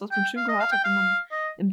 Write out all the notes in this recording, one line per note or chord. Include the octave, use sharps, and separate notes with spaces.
G5
F5
D#5
F5
G5
F5
D#5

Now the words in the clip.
was man schön gehört hat, wenn man im